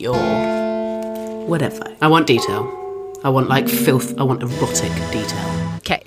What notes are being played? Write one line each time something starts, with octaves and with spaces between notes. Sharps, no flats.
A3 F4
F#4 G4 A#4 B4 F#5 G#5
C#3 G3 A#3 B3
E2 G#2 E3 B5 A6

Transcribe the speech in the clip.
your whatever. I want detail. I want like filth. I want erotic detail. Okay,